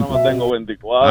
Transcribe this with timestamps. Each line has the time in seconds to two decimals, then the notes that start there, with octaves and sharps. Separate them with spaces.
0.13 B2 E5
0.28 B2